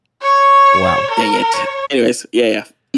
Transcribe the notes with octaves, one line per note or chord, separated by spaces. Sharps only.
C#5
A#4
C#5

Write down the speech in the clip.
wow. Dang it. Anyways, yeah, yeah.